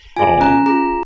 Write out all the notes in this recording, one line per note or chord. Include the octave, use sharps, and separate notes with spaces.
F4 G#4 G#5
C#4 A#5
F4 G#4 A#5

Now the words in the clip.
Ja, Eh,